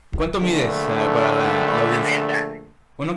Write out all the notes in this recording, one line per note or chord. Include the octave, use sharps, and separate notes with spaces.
A#1 D3 A3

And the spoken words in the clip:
¿Cuánto mides ah, para la, la Unos audiencia? 60. ¿Uno